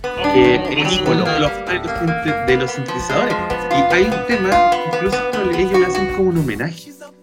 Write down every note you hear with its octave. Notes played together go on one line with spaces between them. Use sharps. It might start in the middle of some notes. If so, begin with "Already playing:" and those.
B3
D4
D#3
D4
F#3
B3
A#3
G3
A2
A#3
A#3
A#3
B3
B3
F3
G#3
F3
B3
F4
B3
B3
B3
F4
B3
B3
B3
B3
B3
F#4
F#4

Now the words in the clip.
que Oh, es ícono. uno de los padres de los sintetizadores. Y hay un tema, incluso ellos le hacen como un homenaje.